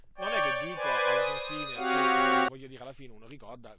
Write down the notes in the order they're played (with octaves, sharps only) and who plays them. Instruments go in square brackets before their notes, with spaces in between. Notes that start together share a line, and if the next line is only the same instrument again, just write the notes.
[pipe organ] C#5 D5 G5
B4 C5 D5 G#5
D#6
C4 F#4 G4 C#5 F5 F#5